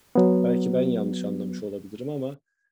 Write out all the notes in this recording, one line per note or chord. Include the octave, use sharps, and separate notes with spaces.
F#3 B3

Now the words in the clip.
Belki ben yanlış anlamış olabilirim ama